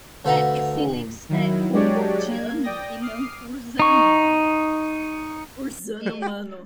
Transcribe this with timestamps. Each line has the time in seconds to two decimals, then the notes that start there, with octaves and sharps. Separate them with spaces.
0.25 D2 A4 B4 F5 F#5 A#5
1.29 D#3 F#3 E4
1.73 F#3 G#3 D4 G4 C#5 D5
2.27 A#3 G#6
2.63 D5 G5 D#6 A#6
3.00 D6 D#6 F6 C7
3.79 D#4 C#6